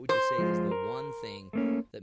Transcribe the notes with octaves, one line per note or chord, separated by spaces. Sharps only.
C5
F3 G#3 F4
A#4
A3 A#3 C#4